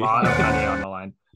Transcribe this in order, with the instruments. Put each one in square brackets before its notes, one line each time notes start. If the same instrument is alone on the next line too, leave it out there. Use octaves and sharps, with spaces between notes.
[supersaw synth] D#2 C#4 C5 [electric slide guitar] B4 D5 F#5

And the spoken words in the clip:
a lot of money on the line.